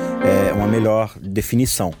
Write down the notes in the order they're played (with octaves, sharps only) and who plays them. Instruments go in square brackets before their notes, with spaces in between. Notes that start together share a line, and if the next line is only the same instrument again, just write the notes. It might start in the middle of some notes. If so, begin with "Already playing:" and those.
Already playing: [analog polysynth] F3 A#3 D4 [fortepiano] C4
[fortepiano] C4
[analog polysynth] A#3 D4 F#4 A#4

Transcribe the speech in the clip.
é uma melhor definição.